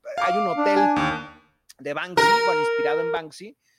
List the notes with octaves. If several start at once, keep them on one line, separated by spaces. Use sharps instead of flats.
F5 D6
D4
G#5
D#2
A#4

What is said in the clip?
Hay un hotel de Banksy, bueno, inspirado en Banksy,